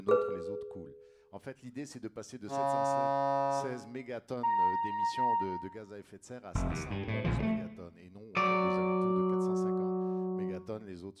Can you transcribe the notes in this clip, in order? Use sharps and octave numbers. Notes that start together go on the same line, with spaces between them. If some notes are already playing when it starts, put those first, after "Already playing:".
G#4 B4
C#3
A#5
F1
D#2
G2
A2
A#1 C#3 F3
F#3 A3
F#3 D5